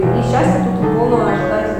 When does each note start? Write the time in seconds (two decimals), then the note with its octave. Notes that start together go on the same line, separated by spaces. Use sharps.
0.02 E1
0.45 F#3 D#4
0.81 D3 G#3 D#4 G#4 A4
1.10 F4 G#4
1.26 D#6 G6 A6 B6 C#7
1.40 C#5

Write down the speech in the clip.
и счастье тут полного ожидать